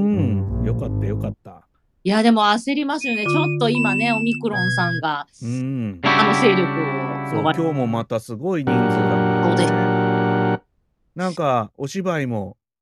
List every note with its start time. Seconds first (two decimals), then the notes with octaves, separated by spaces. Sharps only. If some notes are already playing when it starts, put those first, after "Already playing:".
0.11 G2
0.49 A#1
0.85 G#1
3.01 D#7
3.25 D3 F4 D6
3.75 B3 E7
4.53 B2 G#6
6.04 C#3 G3 D4 E4 F#4 G4
8.67 A#2 F#3 D4 G4 A#4 F#5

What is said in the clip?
うん、よかったよかった。いや、でも焦りますよね。ちょっと今ね、オミクロンさんが、うん、あの勢力をそう今日もまたすごい人数だもんね。なんかお芝居も